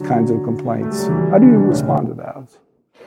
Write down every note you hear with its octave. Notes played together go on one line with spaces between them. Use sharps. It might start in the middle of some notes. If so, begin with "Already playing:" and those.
Already playing: D3 F#3
A3
G3
F#3
E3 G3
D3 F#3
B2 D3
A2 C#3